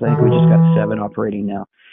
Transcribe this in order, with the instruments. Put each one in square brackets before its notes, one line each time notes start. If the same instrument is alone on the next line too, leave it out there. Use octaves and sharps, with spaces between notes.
[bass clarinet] D3
B2
E3